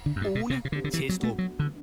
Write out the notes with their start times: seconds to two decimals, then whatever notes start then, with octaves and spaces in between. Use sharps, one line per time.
0.06 D3
0.16 F#2
0.21 G2
0.35 B2
0.50 C3
0.65 C3
0.72 D3
0.84 D3
0.93 E3
1.09 F#3
1.23 A3
1.38 F#3
1.59 D3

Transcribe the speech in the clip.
Ole Testrup.